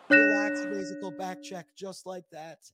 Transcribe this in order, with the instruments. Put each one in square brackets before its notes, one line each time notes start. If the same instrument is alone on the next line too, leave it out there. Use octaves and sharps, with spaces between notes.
[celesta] D4 C#5 F#6 A#6 E7